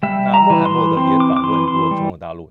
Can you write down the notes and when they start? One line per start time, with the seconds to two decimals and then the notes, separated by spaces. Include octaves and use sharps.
0.03 G3 E5
0.34 A#5
0.50 E3
0.66 C6
0.97 C4 C6
1.20 D6
1.37 D6
1.43 E3 C6
1.68 C6
1.91 G3